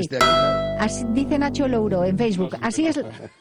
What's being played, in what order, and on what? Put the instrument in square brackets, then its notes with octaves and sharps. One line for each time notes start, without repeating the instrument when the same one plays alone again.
[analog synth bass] G1 [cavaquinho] E5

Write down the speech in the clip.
esté aquí, claro. Así, dice Nacho Louro en Facebook, así es,